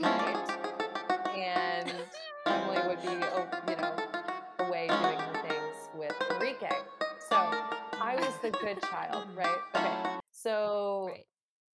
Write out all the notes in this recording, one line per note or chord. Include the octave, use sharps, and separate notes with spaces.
F3 G#3 C#4 E4
D5
A4
G#4
G4
G#4
A4
G4
F#4
F#4
F#4
E3 G#3 C4 F4
F4
F#4
G4
F#4
F4
E4
E4
F4
A4
F4
F#4
F#4
D#3 G#3 C#4 F4
F#4
G4
A4
A#4
B4
C5
B4
C5
C#5
D#5
A3 D4 D5
A#4
A#4
B4
C5
C#5
G4
G#4
G4
F#3 A3 C#4 E4 F4
F#4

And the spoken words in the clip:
night and Emily would be you know away doing her things with Enrique. So I was the good child, mm-hmm. right? Okay. So right.